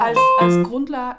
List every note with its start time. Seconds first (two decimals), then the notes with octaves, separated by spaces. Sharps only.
0.16 C5
0.41 F3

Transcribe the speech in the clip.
als, als Grundlage,